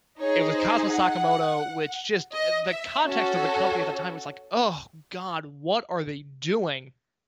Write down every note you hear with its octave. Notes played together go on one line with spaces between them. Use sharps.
D#4 G#4 C#5
C5
F#5
D#5
E5
C#4 F#4 A4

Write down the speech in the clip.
It was Kazma Sakamoto, which just the context of the company at the time was like, oh God, what are they doing?